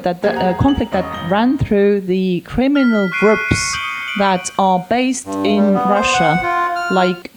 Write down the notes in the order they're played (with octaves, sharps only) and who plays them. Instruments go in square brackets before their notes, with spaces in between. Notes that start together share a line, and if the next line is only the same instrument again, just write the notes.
[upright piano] F3 G#3 A#3 G4 G#4 G#6
F#5 A#5
G#4
F#7
E1 C#4 D#5
G1 A#6 G7
[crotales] F6 B6
C#6 F6 F#6 C7 D7 D#7
C#7
D#6 G6 C#7 D7 F#7 G7
D7 F#7
[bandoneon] G2
G3
B3
C5
F#5
F4
F6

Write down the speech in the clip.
that, that uh, conflict that ran through the criminal groups that are based in Russia, like